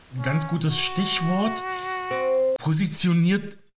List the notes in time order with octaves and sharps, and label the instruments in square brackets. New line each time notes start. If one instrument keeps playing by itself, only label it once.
[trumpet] C#4
F#4
[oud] C4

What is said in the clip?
ganz gutes Stichwort. Positioniert,